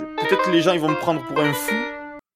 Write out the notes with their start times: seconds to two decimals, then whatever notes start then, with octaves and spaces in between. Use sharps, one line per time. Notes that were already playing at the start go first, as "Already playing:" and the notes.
Already playing: D#4
0.18 A4
0.25 A#4
0.32 B4
0.39 C5
0.88 F4 C5
1.12 E4
1.36 D4 C5
1.44 A#4
1.53 B4
1.68 A#4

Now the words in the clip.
Peut-être les gens ils vont me prendre pour un fou.